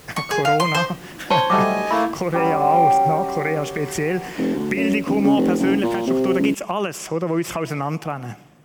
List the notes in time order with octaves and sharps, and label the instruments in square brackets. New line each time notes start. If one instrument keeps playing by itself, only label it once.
[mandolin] C#6
G#4
F5
C6
C5
[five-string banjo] C5 C#5 [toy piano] A5
[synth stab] F#3 G3 A3 [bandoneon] D#5 G#5 [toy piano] D6
[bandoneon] A3 A#3 [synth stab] E4
[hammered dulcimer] F#3 G3 C#4 G4
[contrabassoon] F1
D2
F#2
D#1
C#3
F1
F#1
A#2
C3
C#2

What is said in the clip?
Corona, Korea aus, Nordkorea speziell, Bildung, Humor, Persönlichkeitsstruktur, da gibt es alles, oder, wo uns auseinandertrennen,